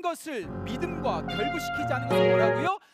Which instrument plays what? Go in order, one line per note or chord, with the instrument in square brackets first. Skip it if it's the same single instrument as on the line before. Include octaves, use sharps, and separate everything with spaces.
[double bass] F#1 F3
[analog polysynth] F5
[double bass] E2 A#2
[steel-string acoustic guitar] F#3 [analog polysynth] G#4 A#4